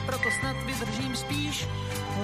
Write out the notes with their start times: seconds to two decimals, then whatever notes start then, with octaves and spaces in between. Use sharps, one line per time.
0.23 B6